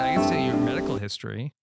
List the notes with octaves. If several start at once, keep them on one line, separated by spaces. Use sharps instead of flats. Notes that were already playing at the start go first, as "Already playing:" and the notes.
Already playing: C4 E4
G2 A3
G2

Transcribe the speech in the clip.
I guess tell your medical history.